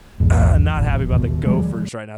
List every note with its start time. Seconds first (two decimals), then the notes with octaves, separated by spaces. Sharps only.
0.20 A#1 E2 G#2
0.77 D#1 A1
1.12 D#2 B2
1.46 F3 G3 G#3